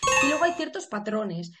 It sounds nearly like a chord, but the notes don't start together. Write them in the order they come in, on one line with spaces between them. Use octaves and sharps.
C#6 C5 A#5 A5 D#6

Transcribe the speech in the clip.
y luego hay ciertos patrones.